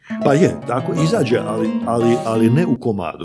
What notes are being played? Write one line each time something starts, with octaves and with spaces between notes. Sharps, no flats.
A3
E5
D2 D#5
D2
C#3
E3
D4 C#5
A2
E3
A3
B4
A#3 C5
F#2
D#3 C#5
G3
A#3